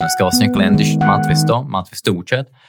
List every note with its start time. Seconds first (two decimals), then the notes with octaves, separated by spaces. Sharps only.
0.01 F#5
0.33 B3
0.55 G#3
0.74 D#3
1.01 F#5
1.30 D#3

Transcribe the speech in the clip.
Dneska vlastně klient, když má Twisto, má Twisto účet,